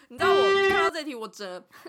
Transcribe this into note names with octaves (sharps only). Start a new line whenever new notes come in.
G4